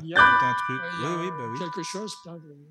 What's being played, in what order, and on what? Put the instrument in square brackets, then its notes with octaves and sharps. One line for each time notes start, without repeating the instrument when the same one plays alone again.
[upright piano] B5 D6 F#6 G6 A6